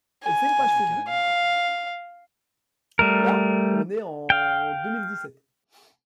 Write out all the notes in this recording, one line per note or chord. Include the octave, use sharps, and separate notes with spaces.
G#5
F5
G3 A3 A#4
F5 G5